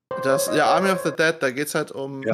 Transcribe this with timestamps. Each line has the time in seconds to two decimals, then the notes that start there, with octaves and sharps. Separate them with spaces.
0.11 C5
0.29 C#5
0.48 D#5
0.66 C#5
0.80 C#5
0.85 C5